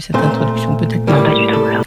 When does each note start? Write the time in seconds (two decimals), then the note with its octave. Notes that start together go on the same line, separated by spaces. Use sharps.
0.14 A#2 A3 C4 C5
1.07 A2 G3 A#3
1.53 A4